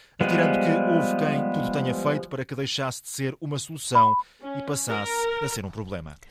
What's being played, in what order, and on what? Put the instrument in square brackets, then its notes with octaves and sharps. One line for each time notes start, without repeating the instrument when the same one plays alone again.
[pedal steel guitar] F3 G3 G#3 B3
[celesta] B5
[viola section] C#4
A#4